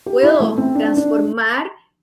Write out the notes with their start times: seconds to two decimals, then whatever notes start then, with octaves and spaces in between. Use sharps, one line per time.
0.06 G4
0.23 E4
0.40 A3
0.58 C4
0.75 D4
0.97 D4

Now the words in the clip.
Puedo transformar